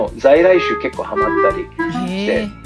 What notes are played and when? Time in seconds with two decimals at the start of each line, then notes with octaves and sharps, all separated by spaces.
0.24 A#4
0.39 A#4
0.54 G#4
1.16 G4
1.26 E4
1.36 G4
1.79 E4
1.94 B3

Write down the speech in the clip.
在来種結構ハマったりして、